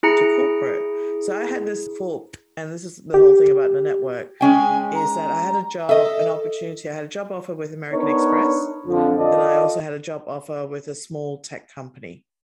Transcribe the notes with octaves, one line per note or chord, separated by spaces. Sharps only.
E4 G#4 A#5 C#7 D7
G4
G#3 C#4 G5 G#5
A#5
A4 D#5 E5
B3 D4 D#4 A#4 B4 C#5
F2 D3 F3
F4 A4 D5 D#5